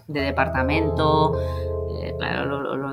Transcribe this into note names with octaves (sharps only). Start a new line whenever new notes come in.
E2 E5
E3 D#5
E2 C5
G#4
E3 A4
C3
E3
E2 C5